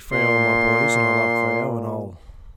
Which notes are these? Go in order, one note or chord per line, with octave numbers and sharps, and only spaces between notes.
A#2 C6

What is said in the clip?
Freo are my boys, and I love Freo, and I'll